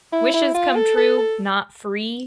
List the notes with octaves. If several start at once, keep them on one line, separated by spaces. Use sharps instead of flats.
E4
E4
F4
A4
A4
A4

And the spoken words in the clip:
wishes come true, not free.